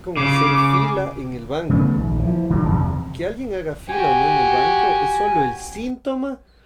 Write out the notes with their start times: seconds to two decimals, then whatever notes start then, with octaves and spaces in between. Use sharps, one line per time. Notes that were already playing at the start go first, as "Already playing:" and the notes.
0.17 C#3 D6
1.69 C#3 A3 B3
1.95 A#1 D#2
2.19 E3 F3
2.49 D1 D3 D#3 G3
2.68 E2 G2 C3
3.89 F#4 G4 G#5